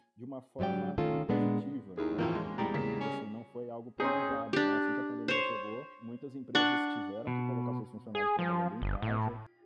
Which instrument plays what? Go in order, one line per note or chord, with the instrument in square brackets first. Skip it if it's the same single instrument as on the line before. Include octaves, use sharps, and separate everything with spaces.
[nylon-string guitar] G#2 F#3 G3 D5 G5
D#3 A3 C#4 F4 A4
A#2 G#3 B3 D4
[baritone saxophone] D#2 [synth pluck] D#4 E4 G#4
[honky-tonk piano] F2 A2 F3 [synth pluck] E3 F4 [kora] A#3 C4 C#4
[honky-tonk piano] G#3
[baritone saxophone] E2 [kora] G3 G#3 D5 [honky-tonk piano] G4 [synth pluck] A#5
[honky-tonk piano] C#3 A#3 B6
[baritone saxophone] C#4
[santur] C4 D#4 [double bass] C#4 [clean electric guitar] G#4
[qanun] D4 G4
C5 C#5
D4 F#5 C#6
[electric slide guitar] B2
[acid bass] G#4
F3
G1
A2